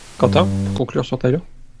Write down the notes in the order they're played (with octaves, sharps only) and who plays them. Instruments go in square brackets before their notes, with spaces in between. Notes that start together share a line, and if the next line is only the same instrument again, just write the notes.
[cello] G2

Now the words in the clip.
Quentin, pour conclure sur Tyler